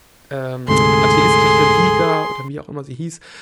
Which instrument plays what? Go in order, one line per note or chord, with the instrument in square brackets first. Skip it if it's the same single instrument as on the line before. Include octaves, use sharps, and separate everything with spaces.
[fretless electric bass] D2 G#2 C3 [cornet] G#4 [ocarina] A4 [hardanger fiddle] C6